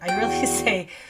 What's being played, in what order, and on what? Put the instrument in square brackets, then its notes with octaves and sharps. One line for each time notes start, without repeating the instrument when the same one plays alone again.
[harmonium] E2 F#4 [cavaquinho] G5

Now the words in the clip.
I really say